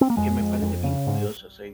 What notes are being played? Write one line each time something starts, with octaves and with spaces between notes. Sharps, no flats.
C4
A#3
F2 G#3
F2
F2
C#3
G#2